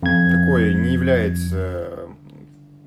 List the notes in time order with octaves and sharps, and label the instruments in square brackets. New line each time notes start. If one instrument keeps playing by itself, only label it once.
[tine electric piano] F2 G#6